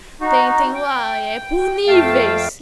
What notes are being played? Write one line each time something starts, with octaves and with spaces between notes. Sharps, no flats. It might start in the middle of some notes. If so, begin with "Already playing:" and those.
D#4 F#4
G5
F2 A3 F5 G5 A5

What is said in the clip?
Tem, tem lá, é por níveis.